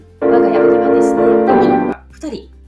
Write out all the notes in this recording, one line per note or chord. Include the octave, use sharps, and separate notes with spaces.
A3 C#4 F4 A#4 D5
A3 C#4 F4 A#4 D5
A3 C#4 F4 A#4 D5
A3 C#4 F4 A#4 D5
A#2 F#3 B3 D4 G4